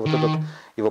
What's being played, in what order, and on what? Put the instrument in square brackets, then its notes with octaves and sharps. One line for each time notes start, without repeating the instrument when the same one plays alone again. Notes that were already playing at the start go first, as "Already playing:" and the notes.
[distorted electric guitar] D#3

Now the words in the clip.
вот этот его